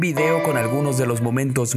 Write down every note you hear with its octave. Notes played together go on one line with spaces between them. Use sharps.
E3 D5